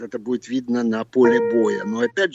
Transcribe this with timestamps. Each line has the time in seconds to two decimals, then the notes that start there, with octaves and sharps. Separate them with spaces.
1.24 A#4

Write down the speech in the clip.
это будет видно на поле боя. Но опять